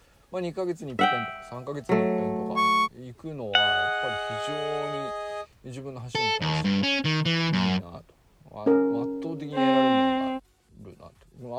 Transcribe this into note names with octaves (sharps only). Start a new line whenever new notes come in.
E5 F#5 G5
F#3 A3
C#6
G#4 D#5 F#5
A4
D#2
G2
C#4
D#3
E3
F#2
C#4 A#4
C4